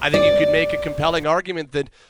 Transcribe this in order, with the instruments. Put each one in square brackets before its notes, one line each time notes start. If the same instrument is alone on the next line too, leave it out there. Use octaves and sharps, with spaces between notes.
[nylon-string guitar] D5